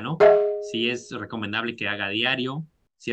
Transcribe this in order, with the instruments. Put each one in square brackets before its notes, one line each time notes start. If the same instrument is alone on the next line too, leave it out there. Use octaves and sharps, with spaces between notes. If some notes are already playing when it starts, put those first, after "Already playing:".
[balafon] G#4 D#5 E5 F#5